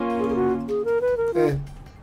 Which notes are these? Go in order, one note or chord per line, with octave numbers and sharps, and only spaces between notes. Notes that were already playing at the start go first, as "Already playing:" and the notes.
Already playing: A#3 C#4 F4
G#4
G#4
F#4
G#4
A#4
B4
A#4
F4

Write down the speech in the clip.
eh,